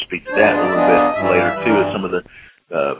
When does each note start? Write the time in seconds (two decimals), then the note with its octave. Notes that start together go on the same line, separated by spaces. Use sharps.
0.27 C5
0.32 G#2 F3 G#3 B3 D4 C#5
0.42 D5
0.53 D#5
0.63 D5
0.68 E5
0.74 G#2 F3 G#3 B3 D4 D#5
1.15 G2 E3 G3 E5
1.25 E5
1.36 F5
1.46 E5
1.56 G2 E3 G3 B4
1.67 A#4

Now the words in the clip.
speak to that a little bit later too. As some of the uh,